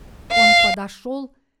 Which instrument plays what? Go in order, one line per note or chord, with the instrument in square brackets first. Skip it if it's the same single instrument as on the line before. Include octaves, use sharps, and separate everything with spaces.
[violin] F5